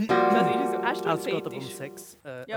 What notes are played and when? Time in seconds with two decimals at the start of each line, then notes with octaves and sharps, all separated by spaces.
0.09 F3 G3 A#3 F#4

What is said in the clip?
das ist so. Hast du einen es geht aber um? Sex. Äh, Ja.